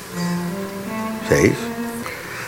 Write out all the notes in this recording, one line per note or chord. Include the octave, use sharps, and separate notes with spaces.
F3
G3
A3
A3
A#3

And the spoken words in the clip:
Seis.